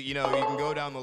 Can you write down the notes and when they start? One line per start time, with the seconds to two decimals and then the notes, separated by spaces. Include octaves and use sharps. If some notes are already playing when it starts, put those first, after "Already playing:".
0.25 G#4
0.33 C#5
0.42 A4